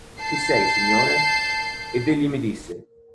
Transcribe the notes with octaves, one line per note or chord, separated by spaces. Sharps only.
A5 G6 C7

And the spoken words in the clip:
chi sei, Signore? Ed egli mi disse,